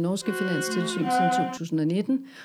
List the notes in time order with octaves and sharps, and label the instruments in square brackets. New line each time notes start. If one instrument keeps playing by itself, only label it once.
[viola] F#4 C5
[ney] A3
[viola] C4 [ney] F#5